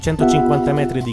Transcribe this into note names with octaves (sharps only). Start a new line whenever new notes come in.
B3 F4 G4 E5 F#5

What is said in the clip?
150 metri di